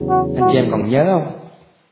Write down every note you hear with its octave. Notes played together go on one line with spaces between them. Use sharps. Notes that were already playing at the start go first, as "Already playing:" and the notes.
Already playing: E2 C#3 F#3
F#4
A2 E3 G3 F#4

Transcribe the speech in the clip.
Anh chị em còn nhớ không?